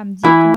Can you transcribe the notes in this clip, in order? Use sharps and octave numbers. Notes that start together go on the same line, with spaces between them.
E3 E4